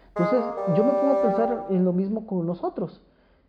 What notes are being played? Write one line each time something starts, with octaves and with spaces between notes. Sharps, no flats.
G#3
A#3
G3